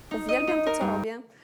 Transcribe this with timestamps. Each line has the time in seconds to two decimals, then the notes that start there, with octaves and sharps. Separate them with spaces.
0.11 D#4
0.29 D#5
0.47 D#4
0.66 A#4
0.81 G2